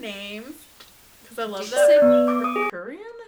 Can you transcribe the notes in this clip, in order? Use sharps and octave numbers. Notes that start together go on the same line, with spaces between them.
D5
B3
D6
D#6
G#4